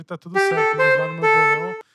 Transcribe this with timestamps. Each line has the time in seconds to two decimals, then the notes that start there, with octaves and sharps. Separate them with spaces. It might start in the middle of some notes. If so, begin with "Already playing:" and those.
0.35 G4
0.56 A4
0.79 C5
1.23 A4